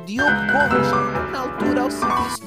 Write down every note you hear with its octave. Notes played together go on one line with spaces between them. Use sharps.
G6
C#2 F#6
F#6
F#6
C#3 G3 B3 E6
D6
B1
A2 G3 D4
E2 D6
C#6
B5